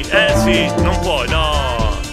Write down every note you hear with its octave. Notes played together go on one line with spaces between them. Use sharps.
F3 D5
A2
F3
F3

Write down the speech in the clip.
Eh sì, non puoi, no.